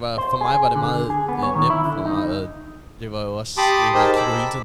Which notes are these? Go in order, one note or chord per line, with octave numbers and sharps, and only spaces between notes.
C5
G#4
D3
G#4
B3
C#5
D#3
E4
D3
D#4
G4 A5 B5 C6 D6 D#6
D#4 G#4 A#4 C5 G5 A5
B5 D6 E6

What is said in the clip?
var, for mig var det meget øh, nemt for mig, og det var jo også, det, man kigger jo hele tiden